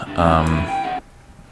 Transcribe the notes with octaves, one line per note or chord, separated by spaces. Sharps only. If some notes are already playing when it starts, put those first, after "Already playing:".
D2 G2 D4
C4 C#4 F4 B4 C#5
A#4 G#5 B5
D#2 C4 D4 E4 G#5
G5
B3 C#4 G#4 F#5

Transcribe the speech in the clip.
um,